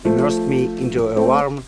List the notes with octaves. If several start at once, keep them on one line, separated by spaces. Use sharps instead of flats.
F3 A3
A3 C4